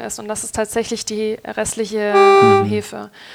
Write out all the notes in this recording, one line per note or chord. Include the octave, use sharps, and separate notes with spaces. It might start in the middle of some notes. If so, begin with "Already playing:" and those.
G4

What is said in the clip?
ist. Und das ist tatsächlich die restliche ähm, mhm. Hefe.